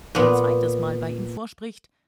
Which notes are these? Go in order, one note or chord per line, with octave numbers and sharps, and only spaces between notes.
A#2 B3